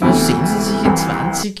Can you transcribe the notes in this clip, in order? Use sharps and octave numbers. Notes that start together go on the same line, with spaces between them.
D2 C3 E3 B3 E4
C2 C3 E3